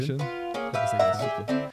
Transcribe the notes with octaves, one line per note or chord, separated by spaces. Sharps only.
B3 F4
A#3 C#4 G#4
G4 B4 E5 F5
A#3 E5 F#5 A#5
G4 G#4 C#5 E5
D3 C4 E4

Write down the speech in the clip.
Dankeschön. Das hat mich sehr Das gefreut. super.